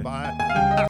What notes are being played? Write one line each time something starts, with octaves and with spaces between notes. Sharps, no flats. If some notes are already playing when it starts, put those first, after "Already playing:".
Already playing: D#2 D#3 A#3
G#5
G#5
F5
C#2 C#3 G3 G5
D#5